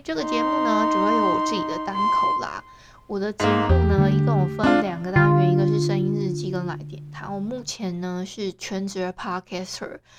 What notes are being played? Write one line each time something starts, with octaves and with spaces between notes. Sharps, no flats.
D#4 C6
C6
G#2 A#3
E2 G4
D3 A3
C4 D4 F4
D3 F4